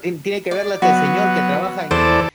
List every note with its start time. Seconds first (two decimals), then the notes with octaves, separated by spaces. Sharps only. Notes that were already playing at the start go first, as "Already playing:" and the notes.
0.51 D5
0.82 F#3 B3 F#4
1.91 E2 A4 C5 D5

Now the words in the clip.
Tiene, tiene que verla hasta el señor que trabaja en.